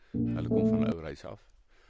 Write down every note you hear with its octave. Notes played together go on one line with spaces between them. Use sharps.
A#1 A#2 A#3
A3